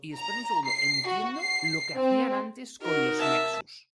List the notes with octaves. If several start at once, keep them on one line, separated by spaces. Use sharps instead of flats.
A#5
C7
F#4
C7
C4
D#4 F#4 A#4
E5 A5